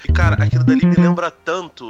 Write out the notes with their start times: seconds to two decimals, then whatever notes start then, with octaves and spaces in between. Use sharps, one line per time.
0.09 D#2
0.23 G#2
0.38 G#2
0.52 B2
0.68 C4
0.82 F3
0.97 F3